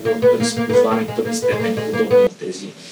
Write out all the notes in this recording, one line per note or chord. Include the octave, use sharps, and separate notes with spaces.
A#3
B3
A#3
A#3
A#3
B3
A#3
G#3
A#3
B3
G#3
A#3
G#3
A#3
B3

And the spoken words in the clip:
преизползваеми първи степени, подобни на тези